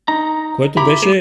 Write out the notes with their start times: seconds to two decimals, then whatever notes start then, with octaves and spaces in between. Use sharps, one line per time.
0.08 D#4 A#5
0.77 E4 G4 A#5 B5 D6